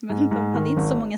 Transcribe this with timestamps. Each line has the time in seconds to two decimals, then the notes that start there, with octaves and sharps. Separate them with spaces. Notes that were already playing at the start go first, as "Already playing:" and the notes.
0.09 G#2
0.31 G#2
0.54 D#3
0.77 G#1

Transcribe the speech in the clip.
Men de hade inte så många